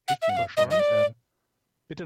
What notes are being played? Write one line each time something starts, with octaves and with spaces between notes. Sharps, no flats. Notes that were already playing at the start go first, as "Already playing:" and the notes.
F#5
E5
F#5
F5
D#5
D#5
D5